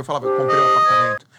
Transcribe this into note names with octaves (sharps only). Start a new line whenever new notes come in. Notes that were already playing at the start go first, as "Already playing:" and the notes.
D4 G4 C5
D#5
C5 G#6